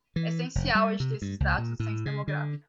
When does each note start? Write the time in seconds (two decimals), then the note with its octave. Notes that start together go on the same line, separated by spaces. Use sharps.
0.16 E3
0.55 F1
0.75 G3
1.00 C3
1.22 G2
1.40 C#2
1.58 A#2
1.80 A2
2.06 C#3
2.28 D3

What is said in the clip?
essencial a gente ter esses dados do censo demográfico.